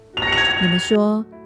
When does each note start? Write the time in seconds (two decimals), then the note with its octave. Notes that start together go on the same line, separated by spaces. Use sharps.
0.17 F7
0.22 A#6
0.27 C#7
0.32 F7
0.37 G#6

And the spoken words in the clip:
你们说，